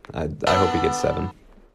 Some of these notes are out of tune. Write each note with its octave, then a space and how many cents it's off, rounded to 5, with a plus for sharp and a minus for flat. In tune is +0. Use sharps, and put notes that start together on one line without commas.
B3 +0 D4 +0 A4 +20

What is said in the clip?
I I hope he gets seven.